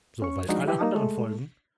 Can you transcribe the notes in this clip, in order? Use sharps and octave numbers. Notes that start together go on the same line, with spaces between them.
C#4 C#6
F3 G#3 D4 D#4 F#4
E4 G4 B4 E5
A#3 D#4
G#3 A3 A4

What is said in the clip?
So, weil alle anderen Folgen